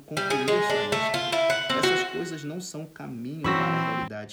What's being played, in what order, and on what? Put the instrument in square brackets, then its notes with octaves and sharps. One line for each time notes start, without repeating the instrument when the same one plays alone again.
[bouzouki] G3
G#4
G#3
D4
A3
F4
E4
F#5
C4
F#4
[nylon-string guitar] E3 [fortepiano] F#3 C#4 C#6 [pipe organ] C4 [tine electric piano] B5 E6 A#6